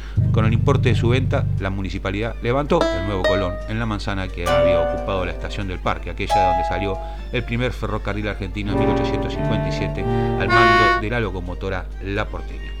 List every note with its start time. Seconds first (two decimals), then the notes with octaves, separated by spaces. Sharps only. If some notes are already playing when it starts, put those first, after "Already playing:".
0.17 G2 B2 D3 F3
2.81 E4
3.24 D#5
4.46 C3 B3 D5
6.30 E5 G#5
8.67 A#2 C#3 G3
9.33 D3 A3
9.98 A#2 G4
10.49 F4 F#4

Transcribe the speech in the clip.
Con el importe de su venta, la municipalidad levantó el nuevo Colón en la manzana que había ocupado la estación del parque, aquella de donde salió el primer ferrocarril argentino en 1857 al mando de la locomotora La Porteña.